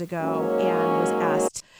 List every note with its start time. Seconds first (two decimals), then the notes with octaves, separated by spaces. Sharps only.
0.22 G#2 F#3 A#3 C#4